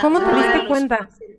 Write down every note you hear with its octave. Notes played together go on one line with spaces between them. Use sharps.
A3 A#3 F#4 G4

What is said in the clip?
¿Cómo te diste cuenta